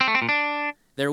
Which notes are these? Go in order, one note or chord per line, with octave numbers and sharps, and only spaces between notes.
C4
A3
C4
A#2
D4